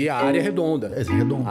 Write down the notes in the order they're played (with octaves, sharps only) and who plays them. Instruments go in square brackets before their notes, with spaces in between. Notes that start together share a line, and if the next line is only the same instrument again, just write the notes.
[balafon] C#4 G#4 C#5
A#3 C#4 E4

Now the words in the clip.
E a área é redonda. É redonda.